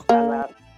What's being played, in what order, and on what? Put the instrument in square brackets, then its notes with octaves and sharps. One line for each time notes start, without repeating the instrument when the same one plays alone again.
[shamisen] A#3